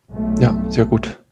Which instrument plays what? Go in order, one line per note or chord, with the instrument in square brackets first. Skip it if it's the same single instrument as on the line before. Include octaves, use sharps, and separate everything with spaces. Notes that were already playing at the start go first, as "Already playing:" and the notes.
[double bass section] B1 G2 A3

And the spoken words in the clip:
Ja, sehr gut.